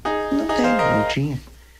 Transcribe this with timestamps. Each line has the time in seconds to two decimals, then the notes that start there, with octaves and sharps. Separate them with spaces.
0.05 D#4 G#4
0.49 D#4 G#4
0.64 C5 F5
0.79 A#4 D#5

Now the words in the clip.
Não tem, não tinha.